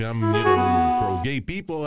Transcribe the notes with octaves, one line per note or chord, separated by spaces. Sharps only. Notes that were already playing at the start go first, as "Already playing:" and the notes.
E4
G#4
F#4
B3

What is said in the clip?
I'm, you know, pro gay people.